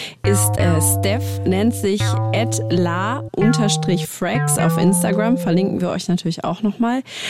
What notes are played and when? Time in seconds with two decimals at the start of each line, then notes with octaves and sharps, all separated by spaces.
0.24 G#2
0.59 G2
2.00 A2
2.08 G#2
2.14 A2
3.41 D#3
4.35 D3
4.59 E3
4.82 F3
5.44 E3
5.52 F3